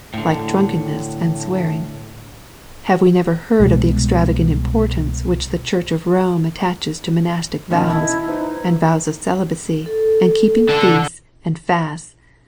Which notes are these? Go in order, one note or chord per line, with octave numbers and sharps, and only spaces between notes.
A2 D3
C2 B2 G3 G#3
B1 D#3 C#4 D#5
E4 D#5 A5
D#4 E4 B4 C5
A4
D3 A4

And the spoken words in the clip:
like drunkenness and swearing? Have we never heard of the extravagant importance which the Church of Rome attaches to monastic vows, and vows of celibacy, and keeping feasts and fasts,